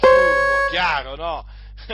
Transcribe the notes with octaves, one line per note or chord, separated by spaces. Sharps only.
C5 C#5